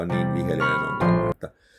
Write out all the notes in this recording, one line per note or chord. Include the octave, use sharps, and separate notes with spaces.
C3 G3
B5 C#6 F6
A#1 A2 F3 C6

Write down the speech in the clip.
on niin viheliäinen ongelma, että